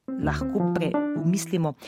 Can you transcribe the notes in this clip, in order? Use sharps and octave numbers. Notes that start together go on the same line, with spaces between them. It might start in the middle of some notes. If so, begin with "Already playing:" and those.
C4
D2
C4
F3
D4
E3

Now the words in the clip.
Lahko premislimo